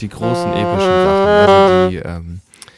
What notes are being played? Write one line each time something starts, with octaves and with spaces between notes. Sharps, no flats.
F3
G3
F#3
G3
G#3
G3
F#3